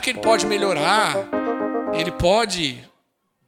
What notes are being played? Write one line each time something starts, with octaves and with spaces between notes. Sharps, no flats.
G#2
A#2 D4 F4
D3
F3
G3
G#3
G3
G#3 C4 D#4
A#3
G#3 C4 D#4
A#3
G#3 C4 D#4